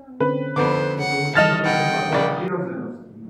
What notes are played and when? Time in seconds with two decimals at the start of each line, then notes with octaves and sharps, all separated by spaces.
0.20 D3 C4 C#4 B4
0.56 F2 D3 B3 A4 C5 D6
1.00 C#5 F#5
1.35 D#3 E3 G3 A4 D#5 F6 A6
1.65 B1 F#5 G5
2.12 A#1 C#3 D5